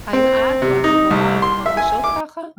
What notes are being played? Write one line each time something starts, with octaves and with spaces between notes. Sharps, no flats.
C4
C3
D#4
C2
C6
E5
G#5
D6